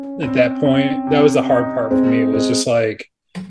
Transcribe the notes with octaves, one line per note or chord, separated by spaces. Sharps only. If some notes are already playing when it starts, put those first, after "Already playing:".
Already playing: C#4
C4
C4
C3
D#4
G#3 C4
G#3 C4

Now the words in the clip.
at that point. That was the hard part for me. It was just like